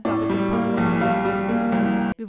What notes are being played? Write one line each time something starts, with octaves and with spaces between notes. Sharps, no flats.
A2 D5
G3
A#3
A#1
G3 F5
G3
A#3
C2